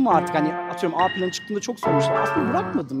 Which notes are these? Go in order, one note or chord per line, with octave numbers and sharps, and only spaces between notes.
F3
A#6 F7
C#3 A4 E5 B5
C#5 A5 D6 E6 F6 G6
A1 F#2 F#3